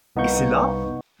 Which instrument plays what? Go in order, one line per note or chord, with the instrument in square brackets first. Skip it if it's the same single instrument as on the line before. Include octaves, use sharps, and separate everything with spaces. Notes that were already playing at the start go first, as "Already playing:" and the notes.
[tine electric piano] C2 B3 D#4 F5 C#6 G6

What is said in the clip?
Et c'est là